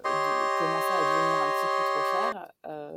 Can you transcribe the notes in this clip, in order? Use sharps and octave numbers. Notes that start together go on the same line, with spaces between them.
G4 C#5 D#5 C6